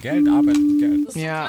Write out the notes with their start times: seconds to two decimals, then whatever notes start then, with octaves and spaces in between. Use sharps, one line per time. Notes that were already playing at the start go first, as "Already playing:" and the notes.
0.11 D4